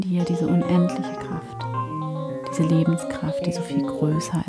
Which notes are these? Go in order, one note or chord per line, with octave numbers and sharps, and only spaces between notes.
A#3 G#4
A#3 G#4
F3 F5
C4 C#5
C#4 D#5
C3 G4
G#3 G#4
C3 G#4
A#2 G4
A#2
C4 A#4
G3 C5
D#3
C4
C#4
C3
C#4 C5
C#5
D#3 C5
C4 C#5
C4 F5
C#4 D#5
C#4 C#5
C#4
F3
A#3 A#4
C#3
C4
G#3
A#2 C5